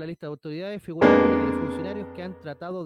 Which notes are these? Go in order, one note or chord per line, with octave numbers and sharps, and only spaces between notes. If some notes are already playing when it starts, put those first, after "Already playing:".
F2 G#3 A#3 B3 D4